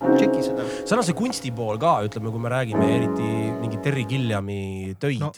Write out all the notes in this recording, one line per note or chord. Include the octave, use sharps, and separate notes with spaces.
C#3 E3 C4 D#4 F#4
F#2 E3 G#3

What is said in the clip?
tšeki seda. seal on see kunsti pool ka, ütleme, kui me räägime eriti mingi Terry Gilliami töid No.